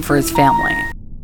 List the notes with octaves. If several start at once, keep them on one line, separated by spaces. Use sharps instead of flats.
E4
A#5
A#6